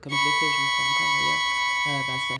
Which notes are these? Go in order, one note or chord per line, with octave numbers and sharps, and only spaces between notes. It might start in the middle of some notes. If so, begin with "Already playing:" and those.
B5 C#6